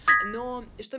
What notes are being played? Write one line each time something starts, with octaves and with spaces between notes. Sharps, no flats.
D#6 G#6 A#6 B6